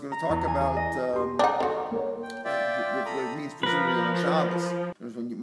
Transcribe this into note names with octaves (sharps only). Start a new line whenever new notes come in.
A#5
E2
G#5
G#4
D#5
G4 C6
D4 D#4 F#5 G5
D#3 F#4 A4 C6
A#3 A#4 C#5
G5
F4 D5 E5 G5
A4 A#5 B5 D#6
F3 A#4 B4